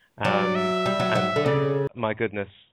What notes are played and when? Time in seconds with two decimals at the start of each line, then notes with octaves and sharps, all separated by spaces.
0.25 F#3 D5
0.55 E5
0.86 G3
1.00 F#3
1.15 F#3
1.36 D3
1.45 C#3 D5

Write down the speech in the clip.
Um, and uh, my goodness,